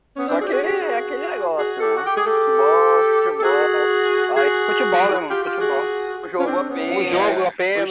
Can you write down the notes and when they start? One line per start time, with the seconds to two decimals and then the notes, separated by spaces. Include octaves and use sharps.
0.16 B3 C#4
0.28 C4 D4
0.40 F#4 G#4
0.46 G4
0.52 F#4 G#4
0.63 F#4 G#4
1.56 F#4 G#4
1.79 G4 A4
1.96 F#4
2.06 G4
2.16 G#4
2.26 G4 A4
3.38 A4
3.42 F#4 G#4
4.35 F#4 G#4
5.29 F4 G4
5.44 F4 G4
5.59 F#4 G#4
6.39 C#4
6.45 C4 D4
6.69 B3 C#4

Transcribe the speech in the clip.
Só que é aquele negócio, né? Futebol, futebol. Futebol, né, mano? Futebol. O jogo apenas. O jogo apenas.